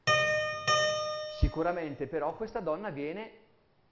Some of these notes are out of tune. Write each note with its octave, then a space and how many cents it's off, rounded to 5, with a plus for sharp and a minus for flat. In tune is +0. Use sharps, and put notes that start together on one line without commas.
D#5 -30
D#5 -35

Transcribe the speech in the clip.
Sicuramente però questa donna viene